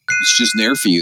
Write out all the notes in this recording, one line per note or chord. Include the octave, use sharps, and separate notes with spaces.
F#6 C7 D#7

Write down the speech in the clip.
it's just there for you.